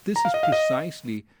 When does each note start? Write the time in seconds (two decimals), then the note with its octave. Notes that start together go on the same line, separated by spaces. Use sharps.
0.16 A#5
0.25 F5
0.34 D#5
0.43 F5
0.52 D#5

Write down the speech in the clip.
This is precisely